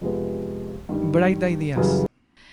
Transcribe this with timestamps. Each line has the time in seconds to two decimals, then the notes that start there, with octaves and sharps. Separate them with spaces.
0.01 F2 C3 F3 G#3 B3
0.89 G2 D#3 G3
1.76 F#2 C#3 E3 G3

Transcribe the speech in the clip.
Bright Ideas.